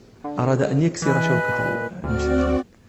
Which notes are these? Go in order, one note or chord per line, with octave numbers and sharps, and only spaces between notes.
D3
E3 B4 D#5 G#5
A#2
D2 C4 F#4 D5 F6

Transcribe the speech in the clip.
أراد أن يكسر شوكة المشركين.